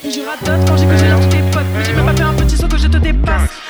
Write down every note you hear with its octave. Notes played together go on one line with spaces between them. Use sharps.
F#2
C2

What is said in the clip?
Je radote quand j'ai que j'ai l'air tous tes potes. Mais j'ai même pas fait un petit saut que je te dépasse.